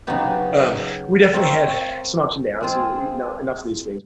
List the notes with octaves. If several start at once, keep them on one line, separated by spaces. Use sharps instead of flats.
C#3 F#3 B3 D#4 G4
C4 F4 A#4 C#5 E5
G#3 C4 F4 G#4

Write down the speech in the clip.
um, we definitely had some ups and downs. You, you know, enough of these things.